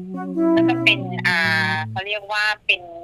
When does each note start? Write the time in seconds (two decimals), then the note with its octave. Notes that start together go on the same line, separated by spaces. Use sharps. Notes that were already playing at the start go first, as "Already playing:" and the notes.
Already playing: F#3
0.14 C#4 F#4
0.35 E4
0.57 B2
1.01 F#3
1.44 A2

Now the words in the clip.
ก็จะเป็นอ่าเขาเรียกว่าเป็น